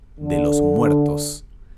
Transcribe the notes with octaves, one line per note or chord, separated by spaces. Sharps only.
D3